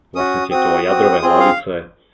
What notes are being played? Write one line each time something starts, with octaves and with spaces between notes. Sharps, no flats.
C#4 F#4 D#6
C4 F#4 D#6
C4 F#4
C4 F4 G#4
F5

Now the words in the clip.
vlastne tieto jadrové hlavice